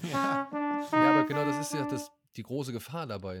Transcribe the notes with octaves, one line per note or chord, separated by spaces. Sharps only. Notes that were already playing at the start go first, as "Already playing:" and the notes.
C#4
D4
D#4
D4
D4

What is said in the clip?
Ja. ja, aber genau das ist ja das, die große Gefahr dabei.